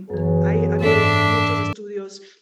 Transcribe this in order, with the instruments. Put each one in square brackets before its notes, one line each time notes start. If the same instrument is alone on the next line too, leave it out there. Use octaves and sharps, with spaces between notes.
[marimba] F#2 E3 [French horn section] F#3 B3 G#4
[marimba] G#2 A4 A6 [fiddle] D4 E5